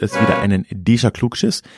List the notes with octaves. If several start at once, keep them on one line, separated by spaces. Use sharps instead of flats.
B2 G3 A#3 C#4 B4 C#5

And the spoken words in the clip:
es wieder einen Deja Klugschiss,